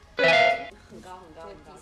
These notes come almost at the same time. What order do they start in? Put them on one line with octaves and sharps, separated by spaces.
B4 E5 G#5 F5